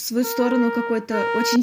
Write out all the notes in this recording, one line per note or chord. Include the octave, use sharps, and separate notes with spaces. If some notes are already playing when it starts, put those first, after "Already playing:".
A#4
A#4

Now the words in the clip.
свою сторону какое-то очень